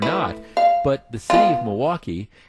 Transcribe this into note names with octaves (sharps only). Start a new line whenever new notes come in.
A3 E4 B4
F5
B3 F4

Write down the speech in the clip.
not. But the city of Milwaukee